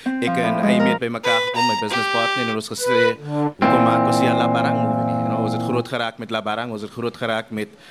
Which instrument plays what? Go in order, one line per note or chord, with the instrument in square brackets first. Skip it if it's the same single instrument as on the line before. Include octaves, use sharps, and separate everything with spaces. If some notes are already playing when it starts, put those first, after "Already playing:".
[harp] C4
F3
A2
G#3
A#4
[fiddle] B4
A#5
G4
[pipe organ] B4
D3
[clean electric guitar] A#2 E3 C4